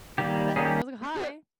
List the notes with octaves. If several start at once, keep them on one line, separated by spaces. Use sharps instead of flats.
D#3 G3 A#3 G4
D#3 G3 A#3 C#4 G#4
G4